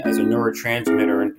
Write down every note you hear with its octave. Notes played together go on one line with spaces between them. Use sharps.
A3 C#4 F4
C4 E4 G#4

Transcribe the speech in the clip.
as a neurotransmitter